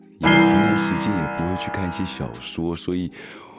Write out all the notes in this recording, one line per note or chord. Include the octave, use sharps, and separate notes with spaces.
C2 E3 C7 G7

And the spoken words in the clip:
也平常时间也不会去看一些小说，所以。